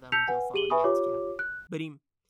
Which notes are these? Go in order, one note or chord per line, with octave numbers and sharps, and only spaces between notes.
A5 E6 G6 B6 C#7 F7
B4 F#5 G#5
G4 G#4 D#7 F#7 G7
B4 E5 G#5 B5 C#6 D#6
F4 G4 C#5 D6
F#6